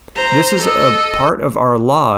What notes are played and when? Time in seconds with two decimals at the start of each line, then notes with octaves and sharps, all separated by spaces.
0.16 C5 A#5
0.60 A4 D#5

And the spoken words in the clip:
This is a part of our law.